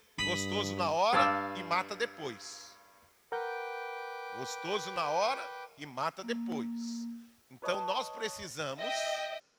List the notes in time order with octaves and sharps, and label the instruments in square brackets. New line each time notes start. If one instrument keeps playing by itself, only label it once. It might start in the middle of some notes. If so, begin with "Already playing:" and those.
[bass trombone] G2 [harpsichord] B5 D#6
[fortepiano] G2 F5 A5 D6 E6
[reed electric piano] A#4 F#5 G6 [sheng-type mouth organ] B4 G5 D6
[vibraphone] A#3
[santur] B4 C#5 D#5 A5
[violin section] D#5 E5 G5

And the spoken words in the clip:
Gostoso na hora e mata depois. Gostoso na hora e mata depois. Então nós precisamos